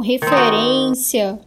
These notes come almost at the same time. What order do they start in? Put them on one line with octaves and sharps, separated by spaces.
D#3 C4 D#4 F#4